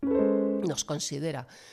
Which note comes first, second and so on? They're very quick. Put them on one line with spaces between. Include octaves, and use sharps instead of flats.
C#4 B4 A4 C5 G#3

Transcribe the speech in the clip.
nos considera.